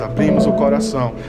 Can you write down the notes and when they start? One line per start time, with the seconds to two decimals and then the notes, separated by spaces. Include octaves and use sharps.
0.19 G#3
0.28 F#3
0.37 A3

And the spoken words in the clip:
abrimos o coração